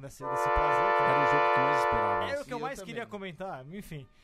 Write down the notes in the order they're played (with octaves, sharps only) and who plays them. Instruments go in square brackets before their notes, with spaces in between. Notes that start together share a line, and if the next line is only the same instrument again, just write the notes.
[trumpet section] F4 A4 B4 D5